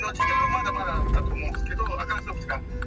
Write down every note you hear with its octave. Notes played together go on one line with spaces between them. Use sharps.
C6 C#6 G#6 B6 C#7 D7